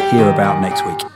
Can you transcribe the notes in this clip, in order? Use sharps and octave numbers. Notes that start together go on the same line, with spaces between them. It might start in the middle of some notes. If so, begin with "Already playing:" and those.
Already playing: G3 G4
D#3
A#2
A#2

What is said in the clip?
hear about next week.